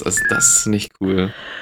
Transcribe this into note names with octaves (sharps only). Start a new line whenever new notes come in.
A6
G#6
F6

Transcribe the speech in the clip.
Also, das ist nicht cool.